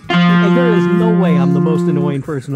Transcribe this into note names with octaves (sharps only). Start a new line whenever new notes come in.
F3 F4